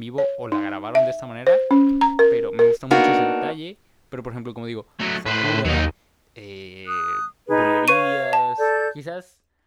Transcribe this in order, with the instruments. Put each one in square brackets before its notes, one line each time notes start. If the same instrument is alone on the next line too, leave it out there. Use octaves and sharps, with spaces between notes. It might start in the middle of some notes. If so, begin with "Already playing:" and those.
[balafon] C#5
D#4
E5
C5
C#4
A#5
A#4
A#4
[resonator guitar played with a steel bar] A#3 B3 D4 D#4 F#4
[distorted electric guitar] F#3 A3
[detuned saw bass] A2 [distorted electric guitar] B4 C5
[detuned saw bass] D#2 [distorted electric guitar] F#3 D#4
[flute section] D#6 F#6
D#4 G#4 B4
[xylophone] B4 C#6 D#7 [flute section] C#5 F5
[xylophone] A5
[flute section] A4 D5 G6